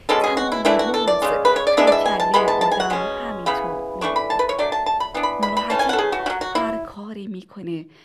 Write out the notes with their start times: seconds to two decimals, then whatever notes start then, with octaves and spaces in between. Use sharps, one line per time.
0.09 B2 G#3 C#4 A4
0.24 G#4
0.37 F#4
0.52 E4
0.65 E3 A3 D4 E4
0.79 F#4
0.94 A4
1.07 D5
1.22 C#3 G#3 C#4
1.45 B4
1.56 C#5
1.67 D5
1.77 E3 G#3 B3 D4 E5
1.87 D5
1.92 E5
2.06 G#5
2.20 A5
2.33 E3 G#3 B3 B5
2.48 A5
2.61 A5
2.72 G#5
2.80 F#5
2.90 B2 G#3 C#4
3.46 C#3 E3 B3 B5
4.01 E3 A3 D4 C#6
4.16 B5
4.30 A5
4.39 B4
4.49 C#5
4.59 F#3 A3 D4 D5
4.72 A5
4.86 A5
5.00 B5
5.14 E3 B3 D4
5.23 B5
5.43 B5
5.57 B5
5.70 E3 A3 C#4 A5
5.79 G#5
5.89 F#5
5.93 A4
5.99 G#4
6.12 F#4
6.26 C#4 F#4
6.30 F#3
6.41 F#4
6.55 E4